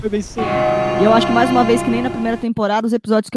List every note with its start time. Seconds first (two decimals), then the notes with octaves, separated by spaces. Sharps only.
0.38 C2 G2 A#2 D#3 G#3 F4 F#4